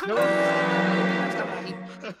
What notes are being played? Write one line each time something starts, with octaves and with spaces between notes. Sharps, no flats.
E3 F#3 A#3 C#4 G4 D5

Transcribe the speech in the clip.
Logren Ah, no me quitan nada.